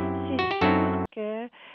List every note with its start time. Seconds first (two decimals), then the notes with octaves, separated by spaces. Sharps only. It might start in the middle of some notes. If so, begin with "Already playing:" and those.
Already playing: F#2 F#3 C4 E4 G4
0.39 F#4
0.51 G4
0.61 F#2 F#3 C4 E4 F#4 A4